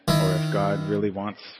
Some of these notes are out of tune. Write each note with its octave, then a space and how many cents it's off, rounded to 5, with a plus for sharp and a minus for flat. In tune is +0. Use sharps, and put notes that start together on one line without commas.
D#3 +0 E4 +15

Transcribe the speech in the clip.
or if God really wants